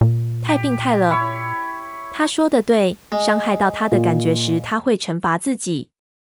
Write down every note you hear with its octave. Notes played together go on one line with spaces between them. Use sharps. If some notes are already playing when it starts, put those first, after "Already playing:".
A#2
G4
E4 C#5
G#3
A#2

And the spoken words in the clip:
太病态了。他说的对，伤害到他的感觉时，他会惩罚自己。